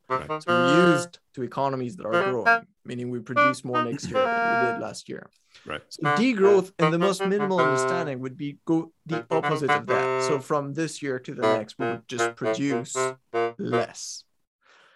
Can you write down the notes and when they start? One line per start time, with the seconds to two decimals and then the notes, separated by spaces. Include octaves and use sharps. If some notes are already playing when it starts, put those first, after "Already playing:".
0.10 C3
0.30 D#3
0.48 F3
2.13 F3
2.21 G3
2.46 A#3
3.36 D4
3.74 D#4
4.15 C4
4.25 A#3
6.05 D3
6.43 A#2
6.82 D#3
7.01 F3
7.20 G3
7.39 D3
7.58 C3
9.12 A#2
9.31 C3
9.43 D3
9.50 D#3
9.69 D3
9.89 C3
11.42 A2
11.81 A#2
12.19 A#2
12.44 A2
12.70 A#2
12.96 C3
13.34 A#2
13.72 A#2